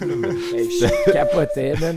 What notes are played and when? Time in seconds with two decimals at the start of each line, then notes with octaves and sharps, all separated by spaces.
0.03 F4
0.88 D5